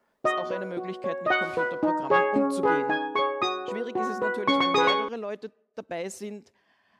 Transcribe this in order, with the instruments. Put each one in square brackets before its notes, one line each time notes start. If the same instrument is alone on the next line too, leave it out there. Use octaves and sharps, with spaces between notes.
[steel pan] F#4 D#5
B4
F#4
C#5
D#5
F#4 F#5
B4
D#4
G#4 C#5
C#4
G#4 B4
D#4 G#5
G#4 C#5 C#6
F#4 D#6
B4
F#4
B4
C#4 C#6
C#6
G#4 B4 D#6
C#6